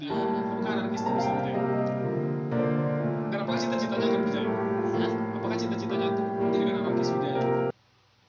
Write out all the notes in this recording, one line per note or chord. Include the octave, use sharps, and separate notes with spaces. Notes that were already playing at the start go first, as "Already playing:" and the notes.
A2 G3 A#3 A5
A2 G3 A#3
A5
C3 G3 A#3 A#5
F5
G5
F5
C3 G3 A#3 D#5
D3 F3 A#3
D3 F3 A#3 D5
C5
D5
A#2 A3
A#2 A3 C5
C5
A2 G3 A#3 A#4
A4
A2 G3 A#3 G4
G4
F4
A2 F3 A#3 A4
A2 F3 A#3
A2 G3 A#3 G4
A2 G3 A#3
C3 F3 A#3 F4
G4
C3 F3 A#3 A#4
A#4